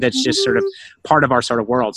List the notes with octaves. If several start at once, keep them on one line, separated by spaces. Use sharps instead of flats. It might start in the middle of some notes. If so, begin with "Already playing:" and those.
C4
D#4
G4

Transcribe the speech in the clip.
that's just sort of part of our sort of world.